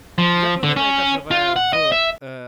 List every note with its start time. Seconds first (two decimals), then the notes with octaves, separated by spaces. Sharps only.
0.18 F3
0.63 D3
0.76 C#4
1.31 F4
1.56 F#5
1.73 D#5
1.92 E5